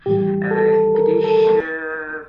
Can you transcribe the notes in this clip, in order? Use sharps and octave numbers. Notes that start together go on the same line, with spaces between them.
A2 E3 G3 G4
A4
A#4
A4